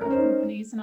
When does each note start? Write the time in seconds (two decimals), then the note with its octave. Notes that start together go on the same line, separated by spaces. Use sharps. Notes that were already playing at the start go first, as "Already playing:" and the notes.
0.01 A#4
0.06 C#4
0.10 C5
0.15 D#4